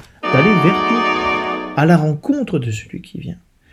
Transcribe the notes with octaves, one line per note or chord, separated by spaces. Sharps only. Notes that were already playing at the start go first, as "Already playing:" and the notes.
F#3 A3 B3 D#4 G#4 D5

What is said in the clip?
d'aller vers Dieu, à la rencontre de celui qui vient.